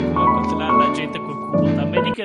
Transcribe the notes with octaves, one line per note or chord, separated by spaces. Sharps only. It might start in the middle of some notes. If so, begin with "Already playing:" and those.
Already playing: E2 D3 F#3 B3
C#6
B5
B2 A3 D4 C#6
G2 E3 A3 D4 D5
B4